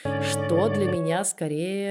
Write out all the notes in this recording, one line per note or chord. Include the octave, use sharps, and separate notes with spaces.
G#2 D3 C#4 D5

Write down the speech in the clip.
что для меня скорее